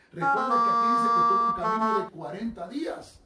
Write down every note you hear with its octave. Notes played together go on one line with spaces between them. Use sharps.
C#4
C4
A#3
A3
A3